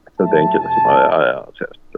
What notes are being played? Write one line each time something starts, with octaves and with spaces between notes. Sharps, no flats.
A2 F#3 E5 A5
F2 C3 G#5 A5